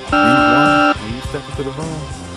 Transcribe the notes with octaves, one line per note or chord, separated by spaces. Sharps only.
D4 G5 E6 F6